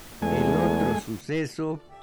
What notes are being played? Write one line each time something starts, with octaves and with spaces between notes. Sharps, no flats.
E2 G#3 A3 G#5